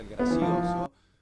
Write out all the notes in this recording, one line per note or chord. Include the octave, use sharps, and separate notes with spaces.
B3
E3
F3